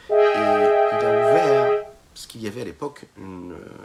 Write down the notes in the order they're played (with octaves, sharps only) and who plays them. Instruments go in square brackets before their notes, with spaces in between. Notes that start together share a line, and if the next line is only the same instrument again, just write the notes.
[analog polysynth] G#4 D#5 E5 G5